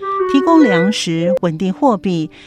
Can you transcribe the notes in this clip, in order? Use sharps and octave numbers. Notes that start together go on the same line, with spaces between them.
G4
F#4
F#4
B4
C5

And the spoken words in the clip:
提供粮食、稳定货币、